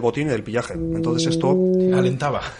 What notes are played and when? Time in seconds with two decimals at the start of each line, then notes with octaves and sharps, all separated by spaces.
0.75 E3
1.43 F#3